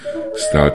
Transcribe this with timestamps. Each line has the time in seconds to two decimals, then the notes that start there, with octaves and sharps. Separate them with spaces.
0.04 D5
0.13 E4
0.22 C#5
0.31 A4
0.40 D#5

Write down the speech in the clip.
Star